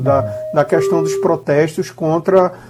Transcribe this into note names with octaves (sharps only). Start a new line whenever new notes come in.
D#5
G4